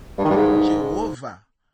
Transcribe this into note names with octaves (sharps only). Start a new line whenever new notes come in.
G2
D#3
G2
G#2